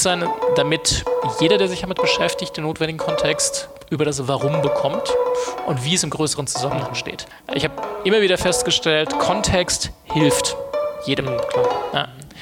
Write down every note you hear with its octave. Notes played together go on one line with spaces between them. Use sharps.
G#4
A4
B4
B4
A4
B4
B4
C#5
C#5
D5
C#5
D5
C#5
D5
C#5
B4
B4
F#4
F#4
F#4
E4
C#4
A3
G#3
A3
B3
C#4
D4
E4
F#4
A4
B4
C#5
D5
D5
C#5
B4
F#4
G#4